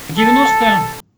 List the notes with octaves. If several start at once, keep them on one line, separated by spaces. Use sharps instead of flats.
A4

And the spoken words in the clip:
90,